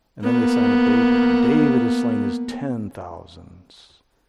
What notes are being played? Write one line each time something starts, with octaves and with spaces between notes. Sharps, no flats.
A#3 B3